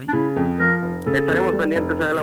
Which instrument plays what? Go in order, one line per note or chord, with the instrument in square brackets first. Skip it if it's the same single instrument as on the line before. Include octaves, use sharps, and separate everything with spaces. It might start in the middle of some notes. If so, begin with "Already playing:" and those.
[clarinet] D4
[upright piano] C#3 [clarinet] E4
[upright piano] F2
[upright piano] F3 [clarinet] A#4
[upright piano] F1
[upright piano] C#3 [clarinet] A4
[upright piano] E2
G3
F1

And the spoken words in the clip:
¿eh? Estaremos pendientes, Adela.